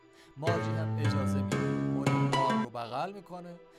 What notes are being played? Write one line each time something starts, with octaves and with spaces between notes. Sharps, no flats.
A2
G2
C#2
C#3
B5
A3